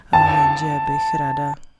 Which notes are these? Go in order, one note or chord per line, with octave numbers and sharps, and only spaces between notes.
A5